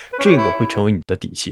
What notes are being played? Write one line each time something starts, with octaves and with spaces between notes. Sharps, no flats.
B4
C#4
G4
C#5
E4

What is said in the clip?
这个会成为你的底气。